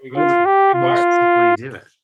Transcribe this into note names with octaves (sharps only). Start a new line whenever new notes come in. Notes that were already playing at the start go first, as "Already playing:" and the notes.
F4
G4
F4